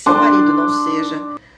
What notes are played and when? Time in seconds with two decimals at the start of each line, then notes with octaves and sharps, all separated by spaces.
0.06 D4 C6